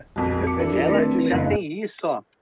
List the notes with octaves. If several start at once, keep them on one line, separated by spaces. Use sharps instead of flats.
A#1 F2 F#4 A#4 B6
D6 C#7
D4 E4 A4
A3 C4 B4
F#1 G2 E3 D#5 F5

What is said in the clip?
É de ela lei, é de já lei, tem isso, ó,